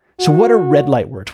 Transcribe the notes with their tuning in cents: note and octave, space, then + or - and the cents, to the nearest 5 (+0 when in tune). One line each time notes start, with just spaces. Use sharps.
F#4 -25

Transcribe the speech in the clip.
So, what are red light words?